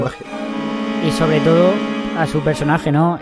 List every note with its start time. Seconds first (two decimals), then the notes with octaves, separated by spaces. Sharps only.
0.28 G#3 A3 C#4